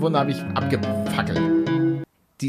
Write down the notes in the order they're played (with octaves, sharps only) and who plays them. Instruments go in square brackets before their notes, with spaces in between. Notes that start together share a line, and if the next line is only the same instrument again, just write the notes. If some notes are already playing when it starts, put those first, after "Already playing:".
Already playing: [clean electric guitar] F3 G#3
[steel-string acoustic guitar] C3 [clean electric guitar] C#4
[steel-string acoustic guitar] C#3
[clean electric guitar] G2
[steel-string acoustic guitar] C#3
[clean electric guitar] G#3
[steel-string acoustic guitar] C3
[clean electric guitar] E2 [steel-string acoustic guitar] C#3
[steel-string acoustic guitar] E3 [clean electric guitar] G3
[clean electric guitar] C#3 [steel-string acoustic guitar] E3